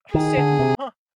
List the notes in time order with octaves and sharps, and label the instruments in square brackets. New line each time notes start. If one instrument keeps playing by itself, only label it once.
[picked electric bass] D#3 [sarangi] G#4
[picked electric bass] D3
C3